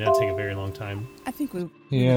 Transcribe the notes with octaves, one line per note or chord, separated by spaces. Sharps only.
G4 E5 F5 C6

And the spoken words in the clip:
That'd take a very long time. I think we, we Yeah.